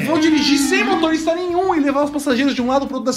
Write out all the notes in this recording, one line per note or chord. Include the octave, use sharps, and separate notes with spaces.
D#4
D4
C#4
C4
A#3
E4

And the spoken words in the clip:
vão dirigir sem motorista nenhum e levar os passageiros de um lado pro outro da